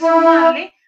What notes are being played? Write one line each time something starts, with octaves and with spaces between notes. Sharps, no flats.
E4